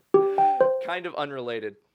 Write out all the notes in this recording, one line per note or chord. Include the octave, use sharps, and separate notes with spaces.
G4
G5
C5